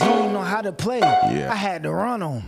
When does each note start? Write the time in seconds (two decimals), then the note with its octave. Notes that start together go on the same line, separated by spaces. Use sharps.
0.01 C#3 E3 B3
1.02 F5 F#5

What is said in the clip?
He didn't know how to play. Yeah. I had to run on.